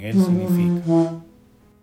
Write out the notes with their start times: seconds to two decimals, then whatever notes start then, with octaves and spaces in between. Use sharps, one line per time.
0.12 G3
0.20 F#3
0.27 F3
0.35 F#3
0.48 F3
0.84 E3